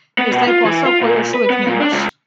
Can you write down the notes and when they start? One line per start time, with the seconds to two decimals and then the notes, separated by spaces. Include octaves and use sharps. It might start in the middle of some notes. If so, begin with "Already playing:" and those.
0.19 B3
0.32 B2
0.47 F4
0.65 E3
0.86 F4
1.01 A#2
1.16 A#2
1.34 B4
1.50 B3
1.67 A#2
1.80 D4
1.92 C#2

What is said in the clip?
to je taj posao koji još uvek nemaš,